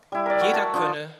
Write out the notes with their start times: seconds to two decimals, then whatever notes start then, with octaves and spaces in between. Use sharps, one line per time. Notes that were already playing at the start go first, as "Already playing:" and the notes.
0.12 G3 E4
0.26 A#4 D5
0.41 F#4
0.53 A5 C#6
0.74 F3 D4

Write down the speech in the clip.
jeder könne